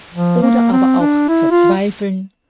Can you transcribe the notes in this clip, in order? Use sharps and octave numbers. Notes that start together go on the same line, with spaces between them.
F3
A#3
C4
D4
E4
F4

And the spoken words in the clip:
oder aber auch verzweifeln,